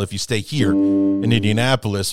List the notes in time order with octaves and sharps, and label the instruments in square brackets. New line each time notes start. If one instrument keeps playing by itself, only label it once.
[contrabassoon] G2